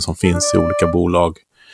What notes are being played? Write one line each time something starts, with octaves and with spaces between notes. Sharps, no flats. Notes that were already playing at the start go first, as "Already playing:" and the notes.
A4
D4
D5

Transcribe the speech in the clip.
som finns i olika bolag